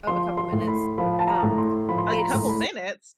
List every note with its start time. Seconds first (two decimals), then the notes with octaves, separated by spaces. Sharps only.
0.07 F3 C6
0.37 C6
0.52 A2
0.67 B5
0.98 F3 B5
1.19 A5
1.27 A#5
1.43 A2
1.58 C6
1.89 F3 B5
1.98 C6
2.08 B5
2.18 A#5
2.34 A2
2.49 B5